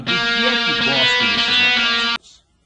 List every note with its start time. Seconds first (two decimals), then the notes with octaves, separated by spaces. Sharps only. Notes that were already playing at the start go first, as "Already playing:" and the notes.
0.08 A#3
0.81 A#3
0.92 B3
1.20 A#3
1.38 A#3
1.48 B3
1.77 A#3